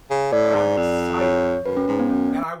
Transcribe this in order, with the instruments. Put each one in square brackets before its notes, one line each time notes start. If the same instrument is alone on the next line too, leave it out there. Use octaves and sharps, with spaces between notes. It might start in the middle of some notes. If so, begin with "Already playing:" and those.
[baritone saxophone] C#3
[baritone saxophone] A2 [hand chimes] D5
[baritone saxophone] G#2
F2
[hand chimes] C#5
[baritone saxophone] F#2 [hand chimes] B4
[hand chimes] C#4
[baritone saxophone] G#2 [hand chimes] C#4
[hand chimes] B3
[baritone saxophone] F#2 [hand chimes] C#4